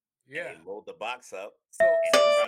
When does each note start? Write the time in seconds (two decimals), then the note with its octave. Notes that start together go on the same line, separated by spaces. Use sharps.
1.80 E5
2.14 D5